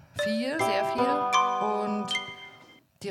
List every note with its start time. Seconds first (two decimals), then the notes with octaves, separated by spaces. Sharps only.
0.19 D5
0.59 E4 G4 E5 C7
0.98 G3 B3
1.33 C6 D6 D7
2.11 C7 G7